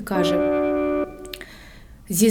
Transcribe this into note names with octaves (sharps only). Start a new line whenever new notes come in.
D4 F#4 D5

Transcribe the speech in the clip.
каже: зі